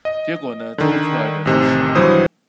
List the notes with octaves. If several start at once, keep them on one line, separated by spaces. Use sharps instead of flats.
D#5
D3 D#3
A1 C3 D#3
G2 E3 F#3 E4 C5 D#6